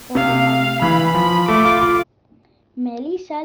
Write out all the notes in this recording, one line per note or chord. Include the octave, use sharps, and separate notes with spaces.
C3 F5
E3 B5
F3 B5
A3 D6
F4
F4